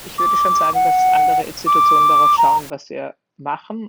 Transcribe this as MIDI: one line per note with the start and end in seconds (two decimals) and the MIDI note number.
0.18 0.73 86
0.75 1.40 78
1.67 2.36 86
2.38 2.57 82